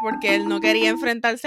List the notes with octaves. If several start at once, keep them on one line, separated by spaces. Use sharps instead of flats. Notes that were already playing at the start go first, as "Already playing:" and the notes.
Already playing: A5
D4
E4
E4
E4
E4